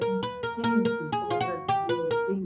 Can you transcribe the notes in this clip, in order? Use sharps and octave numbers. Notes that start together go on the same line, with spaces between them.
A#4
B4
A#4
A#4
A#4
G#4
F4
F#4
G4
B4
A#4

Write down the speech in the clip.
gente sempre, como brasileiro, tem